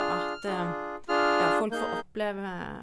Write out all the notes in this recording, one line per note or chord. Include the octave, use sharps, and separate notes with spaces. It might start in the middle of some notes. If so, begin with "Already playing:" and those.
Already playing: D4 F4 G#4 F6
D4 F4 G#4
D4 F4 G#4 F6
A#3 D#4 G#4 G6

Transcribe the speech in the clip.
at uh, ja, folk får oppleve